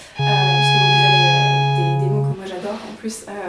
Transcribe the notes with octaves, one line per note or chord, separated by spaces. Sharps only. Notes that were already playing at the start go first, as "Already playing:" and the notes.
C#3 G#5